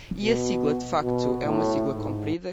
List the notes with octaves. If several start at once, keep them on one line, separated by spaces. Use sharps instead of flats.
B2
B2
A2
G#2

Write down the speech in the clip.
E a sigla, de facto, é uma sigla comprida,